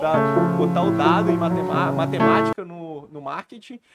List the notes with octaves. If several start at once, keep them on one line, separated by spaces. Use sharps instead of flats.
C#3 A3
F3
F3
A2
F3
F3
F#3
C#3
C#3
A2 A3